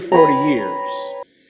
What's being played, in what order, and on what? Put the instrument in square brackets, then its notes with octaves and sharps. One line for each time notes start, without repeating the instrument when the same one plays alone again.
[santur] B4 C#5 G5 A#5